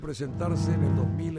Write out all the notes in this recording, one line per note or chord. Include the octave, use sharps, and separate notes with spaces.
D2 G2 B2 D#3 E3